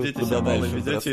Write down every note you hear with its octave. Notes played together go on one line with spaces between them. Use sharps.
A#2
F#2
F2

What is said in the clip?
дети себя мало ведете